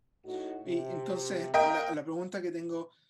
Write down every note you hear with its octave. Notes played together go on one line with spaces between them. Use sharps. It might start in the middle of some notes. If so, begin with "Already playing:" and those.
A2 D#4 F#4
C3
A#3 A#4 D#5 G5